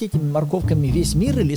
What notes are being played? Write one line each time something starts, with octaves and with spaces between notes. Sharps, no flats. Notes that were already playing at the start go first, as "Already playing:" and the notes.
D3
D#1 A2 D4
F1 B1 D#3 G#3
E2 D3 G3 C#4